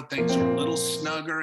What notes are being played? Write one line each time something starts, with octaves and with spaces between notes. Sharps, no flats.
F3 A#3
C4
A#2 A#3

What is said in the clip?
Things are a little snugger.